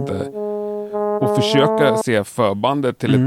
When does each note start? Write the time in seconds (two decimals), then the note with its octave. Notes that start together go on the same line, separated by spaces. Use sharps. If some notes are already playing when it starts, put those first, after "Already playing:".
Already playing: C#3
0.33 G#3
0.91 G#3
1.20 G#3
1.49 A3